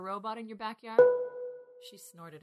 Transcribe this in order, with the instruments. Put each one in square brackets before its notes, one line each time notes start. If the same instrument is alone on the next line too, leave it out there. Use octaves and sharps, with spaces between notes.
[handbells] B4